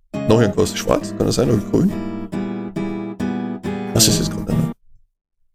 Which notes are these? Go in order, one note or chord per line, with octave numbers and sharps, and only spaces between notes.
C#3 G#3 C#4 G#4 D#5
G#2 G3 A#3 E4
G#2 G3 A#3 E4
G#2 G3 A#3 E4
G#2 G3 A#3 E4
A#2 G3 B3 E4 G#4
A#2 G3 B3 E4 G#4
A#2 G3 B3 E4 G#4
A#2 G3 B3 E4 G#4
G#2 E3 G3 A#3
E3 G3 A#3